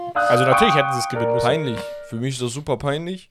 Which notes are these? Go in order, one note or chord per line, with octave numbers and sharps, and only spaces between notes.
D5 F5 D#6 F#6 G6
F5 G5 C#6 D#6 C#7 D7
A#4 D5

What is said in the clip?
Also natürlich hätten sie es gewinnen müssen. Peinlich. Für mich ist das super peinlich.